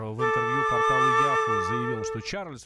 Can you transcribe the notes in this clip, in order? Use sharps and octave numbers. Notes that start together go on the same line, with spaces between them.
A4 D6